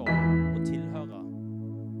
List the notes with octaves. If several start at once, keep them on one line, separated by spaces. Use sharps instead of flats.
E3 B6